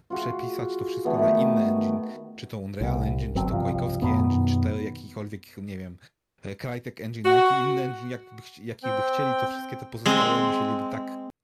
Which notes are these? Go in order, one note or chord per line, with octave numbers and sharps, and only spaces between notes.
F4 F#4 G#4
D3 E3 A3 B3
D#3 A3
C2
G1 F#3 C4
C2 G2 F3
F#2 B2 D#3 B3
F#4
C4 G5
G#3 C4